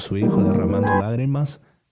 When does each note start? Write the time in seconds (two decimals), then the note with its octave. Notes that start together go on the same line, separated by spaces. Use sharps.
0.22 D#3 F#3 G3 A#3 D#4
0.39 A#3 E4
0.69 B4
0.83 G5 G#5 B5 C6 G#6